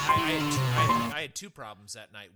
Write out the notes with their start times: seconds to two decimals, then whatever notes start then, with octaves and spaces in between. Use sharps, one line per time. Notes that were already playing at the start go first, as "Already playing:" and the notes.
Already playing: C#6
0.09 C6
0.17 E3
0.25 D#3
0.40 D3
0.56 C3
0.67 B2
0.78 A#2 C#6
0.88 A#2 C6